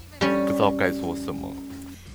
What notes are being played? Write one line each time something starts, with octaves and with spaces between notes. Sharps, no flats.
G3 C#4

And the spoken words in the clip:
不知道该说什么。